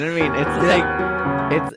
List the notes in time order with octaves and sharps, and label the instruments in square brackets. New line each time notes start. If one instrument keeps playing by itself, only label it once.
[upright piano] D#2 [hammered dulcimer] C#4
[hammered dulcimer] B3
[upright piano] D#2
[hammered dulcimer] C#4
[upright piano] D#2
[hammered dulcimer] B3
[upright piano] F#3 [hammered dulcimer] C#4
[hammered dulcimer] B3
[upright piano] C#3
[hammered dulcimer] A3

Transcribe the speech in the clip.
know what I mean? It's Yeah. like, it's,